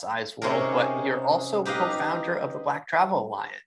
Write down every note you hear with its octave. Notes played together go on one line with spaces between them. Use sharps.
C3 C#4 D#4 G#4 A#4
D#4 G4 B4 D#5 F5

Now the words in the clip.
size world, but you're also co-founder of the Black Travel Alliance.